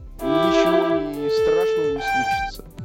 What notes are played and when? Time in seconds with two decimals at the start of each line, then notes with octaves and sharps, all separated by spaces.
0.23 E4 G4
1.18 A4
1.99 G5